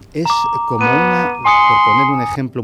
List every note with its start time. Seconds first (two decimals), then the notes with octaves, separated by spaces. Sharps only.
0.25 A#5 D6
0.81 B3 D#7
1.45 G#5 C6 D#6 C#7